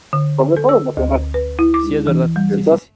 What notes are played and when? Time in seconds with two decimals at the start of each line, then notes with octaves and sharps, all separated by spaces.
0.13 D3
0.57 A4
0.69 E6
0.97 D2
1.34 B4
1.59 E4
1.74 D6
2.07 E3
2.36 G3